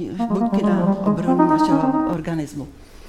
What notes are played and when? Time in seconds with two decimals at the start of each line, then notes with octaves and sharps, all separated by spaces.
0.19 A#3
0.30 G#3
0.40 A#3
0.52 G3
0.63 G#3
0.71 G3
0.79 F3
0.86 G3
1.06 G#3
1.27 C4
1.39 D#4
1.50 D#4
1.60 D#4
1.71 C#4
1.83 C4
1.93 D#4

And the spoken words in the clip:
buňky na obranu našeho organismu.